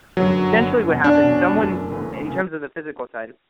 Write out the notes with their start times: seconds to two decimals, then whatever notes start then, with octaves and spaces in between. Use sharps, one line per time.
0.17 G1 F#2 D3 F#3
0.52 G1 F#2 D3
0.87 E2 B2 F#3 C#4 F#4
1.04 D4
1.22 E2 B2 F#3 C#4 F#4
1.56 F#1 F#2 E3 A3
1.91 F#1 F#2 E3 A3
2.27 C#3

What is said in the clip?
Essentially, what happens, someone, in terms of the physical side,